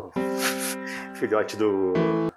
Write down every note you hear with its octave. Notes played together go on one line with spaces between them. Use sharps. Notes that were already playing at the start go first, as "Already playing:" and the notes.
G3 C4
E3 A3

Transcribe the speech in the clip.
o filhote do,